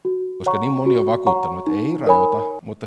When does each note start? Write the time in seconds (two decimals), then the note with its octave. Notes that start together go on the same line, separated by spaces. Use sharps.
0.05 F#4
0.46 C#5 F#5 A#5 C#6
0.86 F#4
1.27 C#5 F#5 A#5 C#6
1.67 D#4
2.07 A#4 C#5 G#5 B5